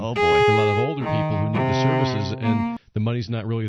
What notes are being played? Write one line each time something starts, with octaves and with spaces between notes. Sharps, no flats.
G#4
D#3
C3
A#3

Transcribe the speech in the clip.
Oh boy. And a lot of older people who need the services and the money's not really